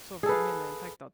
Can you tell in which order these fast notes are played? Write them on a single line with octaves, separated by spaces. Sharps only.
G#4 A4 B4 F5